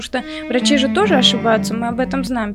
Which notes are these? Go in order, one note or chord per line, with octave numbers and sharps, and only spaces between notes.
D#4
A3
F2 D3 G3
F#3